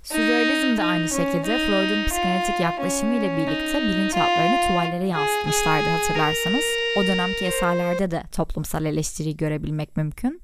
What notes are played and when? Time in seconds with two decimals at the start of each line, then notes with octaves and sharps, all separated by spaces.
0.12 D#4
0.79 D#4
1.12 C#4
1.45 D#4
2.13 F4
2.80 C#4
3.47 D#4
4.14 F4
5.15 G#4
5.48 G#4
6.15 A#4
7.49 C5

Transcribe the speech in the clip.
Sürrealizm de aynı şekilde Freud'un psikanalitik yaklaşımı ile birlikte bilinçaltlarını tuvallere yansıtmışlardı hatırlarsanız. O dönemki eserlerde de toplumsal eleştiriyi görebilmek mümkün.